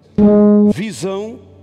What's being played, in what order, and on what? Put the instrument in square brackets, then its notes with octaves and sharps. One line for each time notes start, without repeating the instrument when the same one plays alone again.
[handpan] G#3